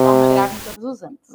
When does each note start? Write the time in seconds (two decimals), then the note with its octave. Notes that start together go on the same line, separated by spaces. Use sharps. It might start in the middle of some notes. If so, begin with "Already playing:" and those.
Already playing: C3